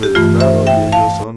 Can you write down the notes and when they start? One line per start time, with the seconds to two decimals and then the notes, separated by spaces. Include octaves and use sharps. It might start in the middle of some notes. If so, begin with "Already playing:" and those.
0.03 G4
0.15 G2 E3 A3 F4
0.40 C5 E5
0.67 E5 G5
0.92 F5 A5